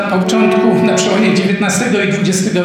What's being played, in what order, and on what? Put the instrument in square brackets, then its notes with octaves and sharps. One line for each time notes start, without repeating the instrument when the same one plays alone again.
[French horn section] A3 F#4